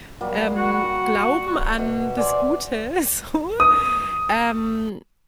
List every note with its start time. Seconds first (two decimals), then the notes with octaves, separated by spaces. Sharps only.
0.21 F#3 G3 A#3
0.56 F#4
1.78 B2 E5
2.18 C5 D5 G#5
3.60 D#6